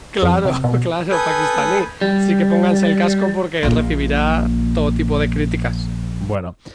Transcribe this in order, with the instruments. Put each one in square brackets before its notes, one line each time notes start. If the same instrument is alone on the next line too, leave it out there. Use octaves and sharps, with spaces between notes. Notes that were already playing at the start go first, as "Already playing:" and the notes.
[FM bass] F2
C3
B2
[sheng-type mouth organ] A4 B4 G#5 D#6 G6
[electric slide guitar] G3
[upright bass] A#1 A#2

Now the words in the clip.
Claro, claro, pakistaní. Sí que pónganse el casco porque recibirá todo tipo de críticas. Bueno,